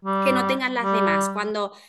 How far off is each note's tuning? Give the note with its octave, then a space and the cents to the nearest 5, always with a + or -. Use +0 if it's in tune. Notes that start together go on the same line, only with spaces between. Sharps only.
G3 -15
G3 -5